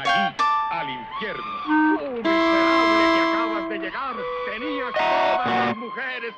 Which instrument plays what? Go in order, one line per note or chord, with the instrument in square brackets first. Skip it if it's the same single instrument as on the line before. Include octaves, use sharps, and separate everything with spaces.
[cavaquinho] C#5 F5 G5
A5 D6
[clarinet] D#4
[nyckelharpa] E4 C6
[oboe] B4
B4
[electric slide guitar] D#5 E5 A#5 [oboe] F#5
[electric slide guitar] A#2 F#4